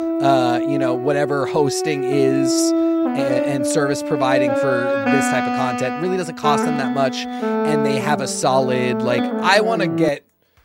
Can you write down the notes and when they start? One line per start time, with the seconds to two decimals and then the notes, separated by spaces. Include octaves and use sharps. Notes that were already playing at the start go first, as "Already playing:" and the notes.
Already playing: E4
0.95 F#4
2.13 E4
3.07 B3
3.18 C#4
3.29 D4
3.59 D4
4.48 C#4
5.06 B3
6.43 A3
6.63 B3
6.83 B3
7.42 A3
8.00 G3
8.08 A3
8.15 G3
8.50 G3
8.60 A3
9.08 C#4
9.18 B3
9.32 A3
9.48 G3
9.62 F#3
9.76 E3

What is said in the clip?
uh, you know, whatever hosting is and, and service providing for this type of content really doesn't cost them that much and they have a solid like I want to get